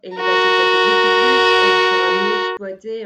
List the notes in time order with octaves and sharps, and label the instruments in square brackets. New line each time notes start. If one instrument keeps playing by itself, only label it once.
[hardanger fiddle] F#4 A#4